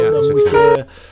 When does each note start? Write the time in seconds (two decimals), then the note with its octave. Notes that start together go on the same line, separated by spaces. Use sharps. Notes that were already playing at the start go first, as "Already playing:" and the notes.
Already playing: A4
0.33 G#4
0.50 G#4 A#4
0.60 A4